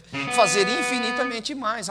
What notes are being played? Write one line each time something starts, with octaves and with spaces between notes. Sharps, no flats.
C#3
B3